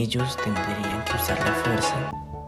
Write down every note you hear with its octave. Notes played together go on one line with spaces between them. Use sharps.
C#4 F#4
F#4 B4
E4 G#4
E4 G#4
G#4
C#4 F#4
B3 E4
F#4
B3 E4
B3 E4
G#3 C#4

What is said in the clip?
ellos tendrían que usar la fuerza